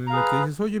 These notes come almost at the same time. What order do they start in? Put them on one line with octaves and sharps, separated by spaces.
A#5 F5 G#4 B4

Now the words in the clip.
en el que dices, oye,